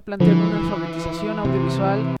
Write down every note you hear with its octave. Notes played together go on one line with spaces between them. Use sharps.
D3 E3 F3
C3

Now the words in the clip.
planteando una alfabetización audiovisual